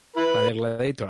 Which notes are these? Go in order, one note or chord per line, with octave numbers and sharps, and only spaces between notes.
E4 B4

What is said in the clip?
La de Gladiator.